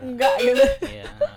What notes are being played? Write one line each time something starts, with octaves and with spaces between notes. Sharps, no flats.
C#5
B4
C#5